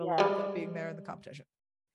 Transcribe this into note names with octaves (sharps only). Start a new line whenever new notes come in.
G3 G#3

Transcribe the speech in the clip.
alone Yeah. without being there in the competition.